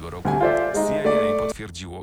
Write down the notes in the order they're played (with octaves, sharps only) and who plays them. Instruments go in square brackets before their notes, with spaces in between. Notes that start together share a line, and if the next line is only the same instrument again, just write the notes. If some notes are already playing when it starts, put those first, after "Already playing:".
[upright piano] D2 G3 G#5
F4 A4 C5 D5 E5
G#3 D#4
A3 D5